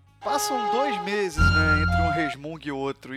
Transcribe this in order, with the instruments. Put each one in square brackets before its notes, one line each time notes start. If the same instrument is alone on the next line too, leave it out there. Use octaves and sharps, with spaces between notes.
[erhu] G#4
[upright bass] G1 F2 [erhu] F6
[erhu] F5